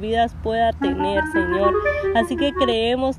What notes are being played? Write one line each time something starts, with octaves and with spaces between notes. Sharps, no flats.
C#4
D4
D#4
E4
F4
F#4
G#4
D5
G4
F4
E4
F#4